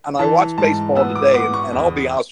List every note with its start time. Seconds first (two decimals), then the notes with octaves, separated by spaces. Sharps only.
0.19 E3 A5
0.58 G#2 A5
0.95 B3 E6
1.16 D6
1.34 B3 D6
1.54 C#6
1.73 E2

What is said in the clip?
and I watch baseball today, and, and I'll be honest